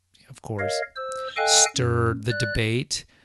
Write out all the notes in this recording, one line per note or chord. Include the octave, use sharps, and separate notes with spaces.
A#4 C#5 D#5 F5
C5 E6
A4 D#5 F5 G5 G#5 F#6
F#2
D5 F#6